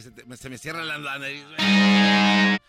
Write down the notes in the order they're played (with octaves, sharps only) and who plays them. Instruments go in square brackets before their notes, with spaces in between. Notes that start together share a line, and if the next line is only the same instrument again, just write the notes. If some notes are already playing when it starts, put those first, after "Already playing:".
[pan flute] G3 [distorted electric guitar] D#4 G#4